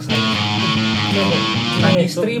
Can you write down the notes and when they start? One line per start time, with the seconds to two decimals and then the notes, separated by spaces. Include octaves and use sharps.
0.10 A2
0.34 G#2
0.58 A2
0.76 A2
0.94 G#2
1.12 G2
1.31 A2
1.55 A#2
1.79 A2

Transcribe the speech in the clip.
saya saat. Siapa? Kanistri